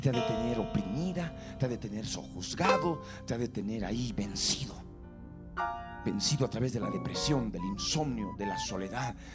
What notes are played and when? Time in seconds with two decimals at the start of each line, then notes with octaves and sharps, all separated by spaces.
0.13 A3 A#3
2.65 A4 C5
5.57 F5 G#5 A#5 D6 F6 F#6
6.80 B1 B2 F3 C4 C#4 C#6
7.14 A#4 C#5 F#5 C6
7.59 B5
7.77 D6
7.91 A#4
8.18 B5
8.41 A5
8.68 D5
8.96 G#5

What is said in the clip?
te ha de tener oprimida, te ha de tener sojuzgado, te ha de tener ahí vencido vencido a través de la depresión, del insomnio, de la soledad,